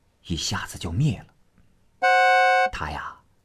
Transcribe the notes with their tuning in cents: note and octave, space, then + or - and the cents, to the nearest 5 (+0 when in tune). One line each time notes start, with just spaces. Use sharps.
C5 +15 F#5 +0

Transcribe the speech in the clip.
一下子就灭了。他呀，